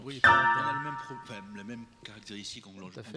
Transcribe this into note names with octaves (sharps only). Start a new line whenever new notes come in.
A#5 D6 E6 F#6 G6 A6